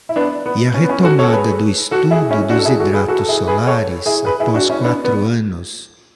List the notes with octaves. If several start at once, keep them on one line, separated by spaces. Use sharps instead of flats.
E4
B3 D4
B3
C#4
B3
C#4
F#4 A4
A4 C#5
A4
G#4 B4
F#4 A4
E4 G#4
C#4 E4
D4 F#4
A4
E4 G#4
F#4 A4
G#4 B4
F#4 A4
A4
E4 G#4
G#4 B4
A4 C#5
E4 G#4
G#4 B4
E4 G#4
D4 F#4
C#4 E4
B3 D4
B3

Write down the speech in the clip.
E a retomada do estudo dos hidratos solares após quatro anos